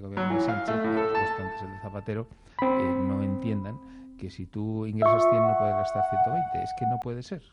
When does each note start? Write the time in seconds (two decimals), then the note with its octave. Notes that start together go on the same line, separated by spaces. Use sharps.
0.17 F#3
0.30 E3
0.48 F5
0.68 A3
0.84 A2
0.97 A4
1.15 A5
2.59 C4 B5
5.02 F4 E5 C#6
5.43 F#5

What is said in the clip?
gobierno de Sánchez, y por supuesto antes el de Zapatero, eh, no entiendan que si tú ingresas 100 no puedes gastar 120. Es que no puede ser.